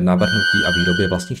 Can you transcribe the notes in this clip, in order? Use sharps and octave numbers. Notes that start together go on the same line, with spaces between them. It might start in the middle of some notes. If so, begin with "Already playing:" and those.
F#6 G6